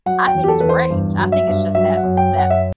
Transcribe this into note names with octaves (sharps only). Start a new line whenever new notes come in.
F#3 F#5
G5
E2
G4
A4
E2 B4
C5
G2
F#3
E5
G2
F#3 E5
F#5
F#2
G5
F#2
F#5
E5